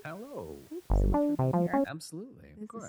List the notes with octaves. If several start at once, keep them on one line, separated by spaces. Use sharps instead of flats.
G1
D4
C3
F3
C#4